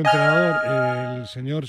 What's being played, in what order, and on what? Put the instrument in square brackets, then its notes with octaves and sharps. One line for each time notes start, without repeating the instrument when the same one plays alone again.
[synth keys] D#5 G#5 F6